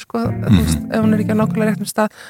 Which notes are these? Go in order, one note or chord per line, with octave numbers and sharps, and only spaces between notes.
A2 F#3 A#3
E3 A3 C4
A2 F3 A#3 D4
C#3 F3 A#3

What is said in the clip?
sko, þú Mhm. veist, ef hún er ekki á nákvæmlega réttum stað